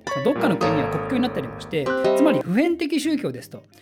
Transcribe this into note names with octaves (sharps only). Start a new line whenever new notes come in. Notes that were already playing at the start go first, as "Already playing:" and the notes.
C#5 B5 C#6 A6
A#2 G3 A#3
G#1 A#3 A4 C#5 D#6
C4 G4 F#6
G3 D#5 E5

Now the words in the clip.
そのどっかの国には国境になったりもして、つまり普遍的宗教ですと。